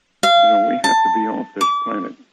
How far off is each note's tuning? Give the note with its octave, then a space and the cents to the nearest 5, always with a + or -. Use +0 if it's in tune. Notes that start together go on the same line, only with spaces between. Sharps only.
F5 -25
A5 +15
D6 -30